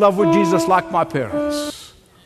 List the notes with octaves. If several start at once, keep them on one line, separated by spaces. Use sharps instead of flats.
E4
D4